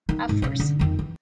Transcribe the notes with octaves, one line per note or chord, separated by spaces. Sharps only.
D#3
G#2
C#3 C#4
D3
F2 D#3
E3